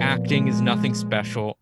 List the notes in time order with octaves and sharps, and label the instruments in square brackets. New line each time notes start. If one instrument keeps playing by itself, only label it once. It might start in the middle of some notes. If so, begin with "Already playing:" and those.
Already playing: [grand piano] A#2 F3 B3
[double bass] G#3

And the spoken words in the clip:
acting is nothing special